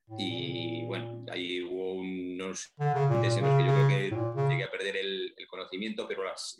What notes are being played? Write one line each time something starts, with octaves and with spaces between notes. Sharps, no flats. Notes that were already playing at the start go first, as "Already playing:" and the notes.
A2
A#2
C#3
A#2
D3
C#3
A#2
A#2
C#3
C#3
A2
A#2
C#3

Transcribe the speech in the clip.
y bueno, ahí hubo unos antes en los que yo creo que llegué a perder el, el conocimiento, pero las,